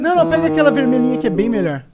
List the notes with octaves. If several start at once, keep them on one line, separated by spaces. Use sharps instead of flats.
E3
E3
D#3
D#3
C#3
C#3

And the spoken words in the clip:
Não, não, pega aquela vermelhinha que é bem melhor.